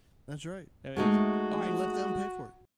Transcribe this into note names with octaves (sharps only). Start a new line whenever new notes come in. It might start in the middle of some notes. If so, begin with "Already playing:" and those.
G#3 A3 D#4 F#4